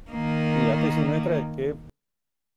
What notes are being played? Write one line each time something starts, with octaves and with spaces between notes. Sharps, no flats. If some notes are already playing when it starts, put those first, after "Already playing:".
D#3 A#3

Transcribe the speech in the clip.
Y la tesis nuestra es que